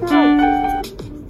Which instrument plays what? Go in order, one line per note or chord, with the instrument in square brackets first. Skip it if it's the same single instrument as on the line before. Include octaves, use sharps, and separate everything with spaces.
[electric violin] D4 [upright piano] F#5
[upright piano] F#5
G5
G5